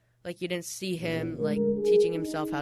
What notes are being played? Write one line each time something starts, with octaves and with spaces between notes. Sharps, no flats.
A#1 E2
D3 G#3 A3 D4 A#4
G#4
D4 D#4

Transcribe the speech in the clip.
Like you didn't see him like teaching himself how